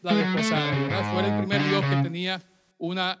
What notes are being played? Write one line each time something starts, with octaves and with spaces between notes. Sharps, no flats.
G#3
F#3
A3
D3
C#3
G#2
C#3
D3
C#3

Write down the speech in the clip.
la desposara y verdad fuera el primer dios que tenía una